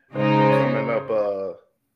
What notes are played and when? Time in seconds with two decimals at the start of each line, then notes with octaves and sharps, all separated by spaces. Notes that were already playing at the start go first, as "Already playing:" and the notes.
0.15 C#3 G#3 D#4 C5
0.39 C5
0.50 C#5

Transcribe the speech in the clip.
We're coming up. Uh,